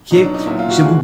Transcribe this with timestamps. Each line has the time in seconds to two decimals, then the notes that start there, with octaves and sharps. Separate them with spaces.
0.11 B2 F#3 D#4
0.23 D4
0.34 D#4
0.46 A#2 F#3 E4
0.59 F4
0.70 F#4
0.84 E3 G#3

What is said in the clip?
ki. İşte bu